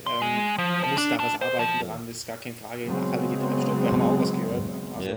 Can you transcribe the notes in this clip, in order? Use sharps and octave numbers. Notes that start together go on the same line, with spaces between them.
C6
G#3
F3
F3
D4
D4
C5
F3
C#3 F#3 G#3 B3 C4